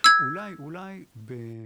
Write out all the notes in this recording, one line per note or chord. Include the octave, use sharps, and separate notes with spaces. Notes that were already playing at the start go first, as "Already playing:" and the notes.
E6 G#6